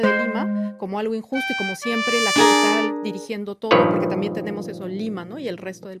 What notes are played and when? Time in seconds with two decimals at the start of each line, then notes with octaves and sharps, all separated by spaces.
0.03 G#3 C5
1.35 G5
1.84 D5
2.36 D4 G#4 A#4
3.71 A#1 G2 D#3 F3 B4 C#5